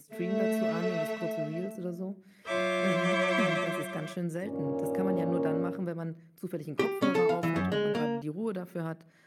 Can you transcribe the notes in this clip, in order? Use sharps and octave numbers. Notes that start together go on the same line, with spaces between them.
A3 E5
F#3 F4 C#5 E5 D6 G6
G2 A#2 D#3 A#3 C#4
G4
C#4
A4
F5
E3
F#2
G#3
A#3